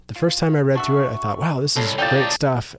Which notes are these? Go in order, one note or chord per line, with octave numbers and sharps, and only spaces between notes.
F4
D4 F#4 E5 C#6
C2 A4 C#5
D#4 F4 G4 D5 G5 A5 G6 A6